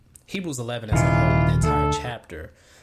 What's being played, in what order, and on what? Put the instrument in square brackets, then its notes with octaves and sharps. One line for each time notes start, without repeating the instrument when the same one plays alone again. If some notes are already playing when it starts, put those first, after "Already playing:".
[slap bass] D#1 C3 [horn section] E3 D#4 F4
[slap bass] D2 [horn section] A4